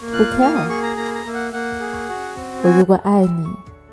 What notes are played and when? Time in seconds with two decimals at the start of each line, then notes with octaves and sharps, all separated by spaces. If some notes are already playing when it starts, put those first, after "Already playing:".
Already playing: A#3
0.13 F4 F#6
0.42 A#3 F6
0.55 D#6
0.69 G#4 C#6
0.83 A#5
0.97 A#3 A#5
1.15 A#5
1.25 A#3
1.34 F#5
1.53 A#3 F#5
1.81 G#4
2.09 F#4
2.36 C4
2.63 F#4 G#5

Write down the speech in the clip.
？Who care？我如果爱你，